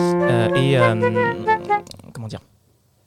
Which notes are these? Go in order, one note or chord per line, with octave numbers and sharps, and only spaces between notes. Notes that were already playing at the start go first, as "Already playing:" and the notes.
Already playing: F3
D5
C#5
C5
B4
B4
A#4
A4
G#4